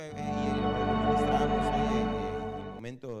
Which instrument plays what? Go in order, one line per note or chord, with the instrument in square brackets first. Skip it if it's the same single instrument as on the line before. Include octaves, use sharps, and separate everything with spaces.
[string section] G1 G2 D3 A3 F#5